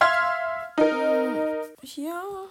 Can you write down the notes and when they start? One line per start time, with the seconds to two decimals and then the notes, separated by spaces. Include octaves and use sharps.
0.01 E5 F5 C6 F6 G#6
0.78 D#4 A#4